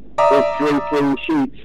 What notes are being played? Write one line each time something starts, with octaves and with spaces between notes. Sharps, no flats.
D5 E5 A#5 D6 D#6